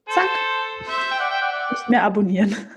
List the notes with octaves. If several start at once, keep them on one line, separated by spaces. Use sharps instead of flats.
A4 C5
C5 E5
G5
D5 F#5
E5 G5
D5 F#5
D5 F#5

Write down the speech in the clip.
Zack. Nicht mehr abonnieren.